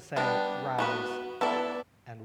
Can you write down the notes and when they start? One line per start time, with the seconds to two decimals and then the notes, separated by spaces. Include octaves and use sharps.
0.16 G3 B3 D4
0.79 B3 F#4 B4
1.41 B3 E4 A4 D5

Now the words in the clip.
say, Rise and